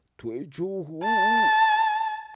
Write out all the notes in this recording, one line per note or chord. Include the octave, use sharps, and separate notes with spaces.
A5